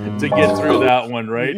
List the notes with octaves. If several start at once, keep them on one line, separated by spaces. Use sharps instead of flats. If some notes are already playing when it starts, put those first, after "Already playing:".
Already playing: G#2
G2 D#5 G#5 C#6
G4